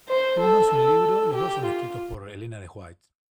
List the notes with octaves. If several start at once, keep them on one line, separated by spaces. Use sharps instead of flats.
C5
A4
A4
G4
F4